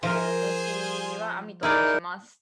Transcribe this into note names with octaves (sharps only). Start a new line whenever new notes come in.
F3 F4 G#4 A#4 C5
D#4 E4 G#4 A#4 D5